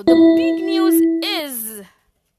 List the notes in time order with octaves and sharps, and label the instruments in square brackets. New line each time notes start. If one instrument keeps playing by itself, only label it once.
[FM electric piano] E4